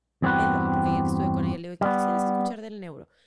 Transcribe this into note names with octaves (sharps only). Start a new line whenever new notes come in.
E2 G2 C4 F#4 G4 B4
G3 B3